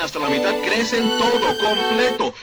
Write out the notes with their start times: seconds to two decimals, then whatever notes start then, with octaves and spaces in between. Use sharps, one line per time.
0.21 B3 D4 A4 A5
0.59 B5
0.97 B3 F#4 A4 F#6
1.36 G6
1.74 B3 F#4 A4